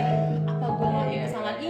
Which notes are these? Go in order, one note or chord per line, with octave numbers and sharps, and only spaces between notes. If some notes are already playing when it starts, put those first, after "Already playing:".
Already playing: D#3 G#3 F#5
E5
D#3 G#3
D#3 G#3 G#5
G#5
G#5
D#3 G#3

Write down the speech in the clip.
iya, iya. apa gue Iya, ngelakuin iya, kesalahan iya, iya.